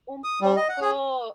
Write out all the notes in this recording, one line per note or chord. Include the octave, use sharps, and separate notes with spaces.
D#6
G3
D#5
F#5
G#4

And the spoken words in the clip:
un poco